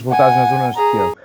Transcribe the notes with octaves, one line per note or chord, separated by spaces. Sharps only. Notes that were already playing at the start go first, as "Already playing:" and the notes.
F#5 G#5
G#4 A#5